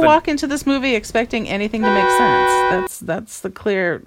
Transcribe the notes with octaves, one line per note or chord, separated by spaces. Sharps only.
F#4 B4 G5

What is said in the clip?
to walk into this movie expecting anything to make sense? That's that's the clear.